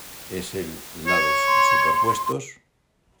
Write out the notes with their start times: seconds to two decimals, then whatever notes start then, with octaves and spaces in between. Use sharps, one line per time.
1.07 C#5
1.47 C6